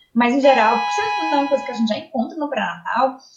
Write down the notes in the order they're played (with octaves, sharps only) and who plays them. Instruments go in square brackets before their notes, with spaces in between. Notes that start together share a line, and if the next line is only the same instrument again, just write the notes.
[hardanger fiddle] G#5 B5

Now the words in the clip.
Mas, em geral, principalmente quando é uma coisa que a gente já encontra no pré-natal,